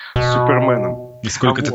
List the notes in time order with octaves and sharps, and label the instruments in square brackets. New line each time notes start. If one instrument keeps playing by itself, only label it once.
[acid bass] B2